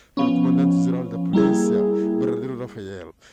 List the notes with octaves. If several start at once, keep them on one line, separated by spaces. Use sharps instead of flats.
F3 B3 C#4
G3 A#3 E4 G#4